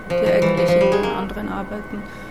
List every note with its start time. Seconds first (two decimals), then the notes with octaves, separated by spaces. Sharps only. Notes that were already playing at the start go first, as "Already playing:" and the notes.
0.10 F3
0.26 F3
0.42 E3
0.57 F3
0.68 F3
0.81 G3
0.92 G#3
1.03 A#3